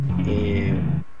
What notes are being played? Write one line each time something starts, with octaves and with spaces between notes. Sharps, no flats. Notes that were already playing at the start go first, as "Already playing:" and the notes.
Already playing: C#3
F2
C#4
C4
F2 A#3
A#3
C#3 F3
E3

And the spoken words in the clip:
é,